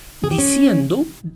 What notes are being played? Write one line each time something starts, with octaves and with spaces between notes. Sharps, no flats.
G#4
G4
C#4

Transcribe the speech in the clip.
diciendo,